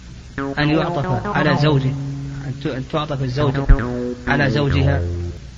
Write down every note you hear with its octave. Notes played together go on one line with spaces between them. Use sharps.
C#3
D3
F#3
F3
F#3
G#3
F#3
F3
D3
C#3
B2
C#3
C#3
A2
B2
B2
G#2
A2
F2